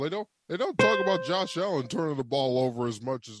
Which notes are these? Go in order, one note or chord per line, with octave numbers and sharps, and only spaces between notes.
C5